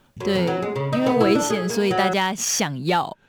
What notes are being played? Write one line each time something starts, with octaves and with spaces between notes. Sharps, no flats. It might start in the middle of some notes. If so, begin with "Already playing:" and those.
F#2
F2
F#3
G#3
C#3
D#4
B3
E4
D4
G#4
A#3
F#3